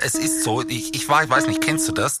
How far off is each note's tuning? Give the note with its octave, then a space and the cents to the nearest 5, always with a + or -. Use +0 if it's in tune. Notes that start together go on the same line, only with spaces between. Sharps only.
D#4 +40
D#4 +40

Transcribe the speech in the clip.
Es ist so, ich, ich weiß nicht, kennst du das?